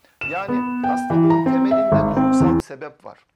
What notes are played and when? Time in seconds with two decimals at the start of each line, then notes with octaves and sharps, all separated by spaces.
0.21 E7
0.48 B3
0.84 G5
1.10 E3
1.30 A#5
1.46 C4
1.71 E5
1.92 G#1
2.17 C4
2.40 E2